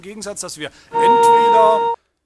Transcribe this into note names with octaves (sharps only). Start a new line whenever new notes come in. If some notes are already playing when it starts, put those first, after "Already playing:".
A#4 A#5